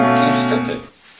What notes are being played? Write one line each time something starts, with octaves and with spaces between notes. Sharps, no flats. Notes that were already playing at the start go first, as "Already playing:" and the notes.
Already playing: B2 A3 C#4 F5